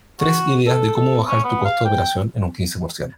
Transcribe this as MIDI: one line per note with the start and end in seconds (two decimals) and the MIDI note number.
0.20 0.56 66
0.67 0.94 69
0.95 1.18 69
1.28 1.42 61
1.44 1.60 59
1.65 1.84 77
1.85 2.14 79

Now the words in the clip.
tres ideas de cómo bajar tu costo de operación en un 15%.